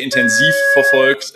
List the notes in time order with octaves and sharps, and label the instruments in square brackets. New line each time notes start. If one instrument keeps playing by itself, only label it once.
[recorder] C#5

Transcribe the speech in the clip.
intensiv verfolgt.